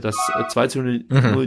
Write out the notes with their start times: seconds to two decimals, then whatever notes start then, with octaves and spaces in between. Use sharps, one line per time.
0.12 D#6
0.15 C#6
0.18 F#5
0.21 E5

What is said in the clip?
das 2 äh, zu 0 mhm.